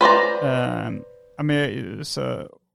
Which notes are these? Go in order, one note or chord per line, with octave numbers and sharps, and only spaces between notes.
B4 C5 D5 A#5